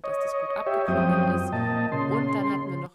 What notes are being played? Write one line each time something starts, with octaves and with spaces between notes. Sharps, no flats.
C#5 D#5
G4 C#5 E5
F#2 F3 C4 G5 D#6
A#2 D#5 A5
C#3 C6